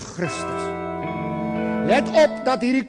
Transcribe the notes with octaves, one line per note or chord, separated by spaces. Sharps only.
F2 E4 G4 C5 E5 F#5
D#3 A3 C#6
E3 B4
E5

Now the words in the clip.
Christus. Let op dat hierdie